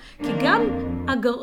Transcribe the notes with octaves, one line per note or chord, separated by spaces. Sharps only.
D#3 A#3 C4 D4
F2